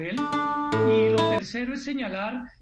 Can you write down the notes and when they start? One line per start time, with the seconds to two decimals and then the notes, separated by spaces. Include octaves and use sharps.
0.17 D4
0.32 D4
0.72 A2
1.18 E4